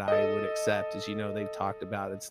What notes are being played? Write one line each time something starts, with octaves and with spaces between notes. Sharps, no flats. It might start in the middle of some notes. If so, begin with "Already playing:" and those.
A4 D#5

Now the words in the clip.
I would accept is you know they've talked about it's